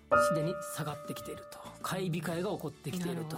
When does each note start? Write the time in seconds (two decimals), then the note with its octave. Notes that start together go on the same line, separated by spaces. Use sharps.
0.11 D5 D#6 F6